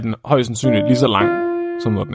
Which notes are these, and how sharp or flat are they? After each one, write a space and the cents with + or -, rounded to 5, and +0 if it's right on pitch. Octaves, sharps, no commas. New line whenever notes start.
D4 +15
F4 -20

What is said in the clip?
den højst sandsynligt lige så lang, som når den